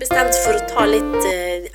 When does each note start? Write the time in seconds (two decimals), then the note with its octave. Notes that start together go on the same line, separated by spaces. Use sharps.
0.11 F4 C5
0.45 A#4 F5
0.79 D4 C5
1.13 A#4